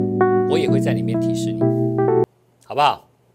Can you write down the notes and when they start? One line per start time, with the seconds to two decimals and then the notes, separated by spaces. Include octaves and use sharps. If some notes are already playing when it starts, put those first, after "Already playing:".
Already playing: A2 G3 B3 D4 F#4
0.21 F#4
0.68 B2 F#3 A3 E4
1.14 E4
1.61 B2 A3 E4 G4
1.98 G4
2.08 F#4 A4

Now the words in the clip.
我也会在里面提示你，好不好？